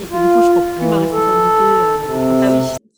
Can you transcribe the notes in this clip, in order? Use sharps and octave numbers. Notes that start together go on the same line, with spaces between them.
F4
E3
A4
C3